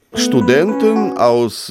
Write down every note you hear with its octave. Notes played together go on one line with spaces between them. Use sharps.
A3 B3
B4
C#4 B4
F#4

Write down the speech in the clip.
Studenten aus